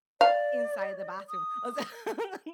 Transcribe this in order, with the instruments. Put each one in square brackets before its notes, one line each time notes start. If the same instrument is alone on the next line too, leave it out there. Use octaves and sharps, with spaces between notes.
[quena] D5 [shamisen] F5
[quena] D#6